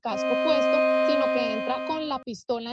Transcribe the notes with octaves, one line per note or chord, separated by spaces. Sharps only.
C4 D#5